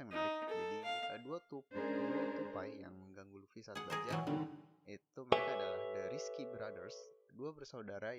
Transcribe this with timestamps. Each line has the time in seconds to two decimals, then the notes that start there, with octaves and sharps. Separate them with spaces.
0.11 D#4
0.49 A4
0.84 F5
1.75 G#3 C#4 D4 G#4 A#4 C5
3.75 G#4 F#5
3.90 G#4 A#4 C5
4.09 A#2 E3 F#3
4.27 D3 D#3 G3
5.32 G4 A4 B4 C#5 E5 G#5